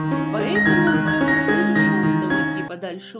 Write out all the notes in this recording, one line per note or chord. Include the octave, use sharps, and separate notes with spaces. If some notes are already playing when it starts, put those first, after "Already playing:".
Already playing: D#3
C#4
G#3
A#6
D#3 G#6
F#6
D#3
G#6
C#4
A#6
G#3 G#6
D#3 A#6
D#3
C#4 G#6